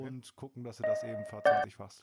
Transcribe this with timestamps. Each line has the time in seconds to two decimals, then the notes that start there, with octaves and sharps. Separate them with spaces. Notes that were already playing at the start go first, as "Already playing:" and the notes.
0.84 D#5
1.45 D5 F#5 G6